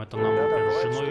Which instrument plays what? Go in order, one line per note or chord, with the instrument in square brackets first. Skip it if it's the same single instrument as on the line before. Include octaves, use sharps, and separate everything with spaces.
[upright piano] C#2 C3 E3 A3 [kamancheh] A4